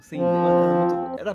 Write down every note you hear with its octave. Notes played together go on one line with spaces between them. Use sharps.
F3 C4